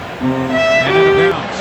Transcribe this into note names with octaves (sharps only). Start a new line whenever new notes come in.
C3
E5
G4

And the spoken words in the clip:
And out of bounds.